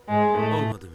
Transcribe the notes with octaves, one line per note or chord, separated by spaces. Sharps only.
G#2 G#3
A2 A3